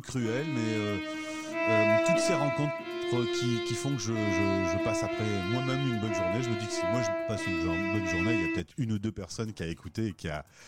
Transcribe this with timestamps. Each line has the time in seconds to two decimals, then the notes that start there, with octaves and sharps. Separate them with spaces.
0.22 D#4
1.51 E4
2.17 E4
2.82 F4
4.12 E4
4.78 E4
5.09 F4
6.07 E4
6.40 F4
6.73 E4
7.37 E4
7.70 E4
8.03 E4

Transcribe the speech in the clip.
cruel, mais euh, euh, toutes ces rencontres qui, qui font que je, je, je passe après moi-même une bonne journée. Je me dis que si moi je passe une, jour- bonne journée, il y a peut-être une ou deux personnes qui a écouté et qui a,